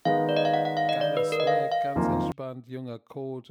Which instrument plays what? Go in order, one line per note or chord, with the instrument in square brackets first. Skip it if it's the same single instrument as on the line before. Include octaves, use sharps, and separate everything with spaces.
[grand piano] D#3 G#3 B3 [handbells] F5
[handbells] D5
D#5
F5
F#5
F#5
F5
D#5
D5
B4
A#4
D#5
F5
F5
[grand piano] F#1 F2 D#3 A#3 F4